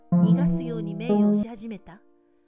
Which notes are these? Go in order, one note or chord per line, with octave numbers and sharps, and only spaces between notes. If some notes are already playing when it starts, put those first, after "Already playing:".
F3
E3
G#3